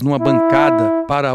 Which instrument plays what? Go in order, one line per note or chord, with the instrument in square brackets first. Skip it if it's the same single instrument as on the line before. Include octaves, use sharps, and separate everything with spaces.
[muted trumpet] E4